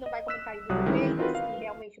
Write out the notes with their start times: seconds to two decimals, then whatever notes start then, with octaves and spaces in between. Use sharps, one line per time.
0.06 D#5
0.28 E6 F#6 B6 E7
0.69 C2 F#3 G3 D#6 F#6
0.86 D#3 E3 G#3 C4 C#4 E4
1.18 C4 D#4 F4 F#4 A#4 B4
1.35 F5